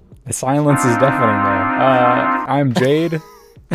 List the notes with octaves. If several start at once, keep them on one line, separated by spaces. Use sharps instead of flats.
C4 D4 D#4 F4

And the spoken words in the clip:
The silence is deafening there. Uh, I'm Jade.